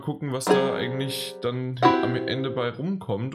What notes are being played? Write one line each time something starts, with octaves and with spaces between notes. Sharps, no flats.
F#3 G3 C4 F4 G#4
C4 E4 F#4 G4 F#5